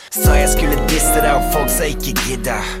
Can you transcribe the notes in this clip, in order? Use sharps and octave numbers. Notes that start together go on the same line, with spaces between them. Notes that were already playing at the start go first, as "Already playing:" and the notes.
G#3 F#4 C5 F#5
D2 C4 G#4 E5
G1 A#2 D#3 E3 D#4 F5
G1 B2 D#5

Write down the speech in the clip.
Sa jeg skulle disse deg, og folk sa ikke gidda.